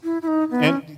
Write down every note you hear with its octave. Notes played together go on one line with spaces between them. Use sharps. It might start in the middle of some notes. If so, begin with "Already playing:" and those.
E4
E4
D#4
B3
C#4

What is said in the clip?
And